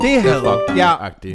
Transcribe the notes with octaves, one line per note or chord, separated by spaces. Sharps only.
A#5
G4
D5
C#4